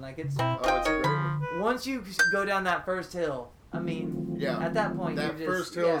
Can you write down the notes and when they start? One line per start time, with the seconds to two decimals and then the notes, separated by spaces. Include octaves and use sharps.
0.24 C#3
0.39 B2 C4 E4
0.64 E1 C4 F4 D#5 G5
0.85 D#3 C#5
1.04 D3 F3 B5
1.42 B4
2.19 G6
3.73 D#3 E3 F#3 A3 C4 F4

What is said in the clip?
Like it's Oh, it's a great one. once you go down that first hill. I mean, Yeah. at that point, that you're first hill yeah.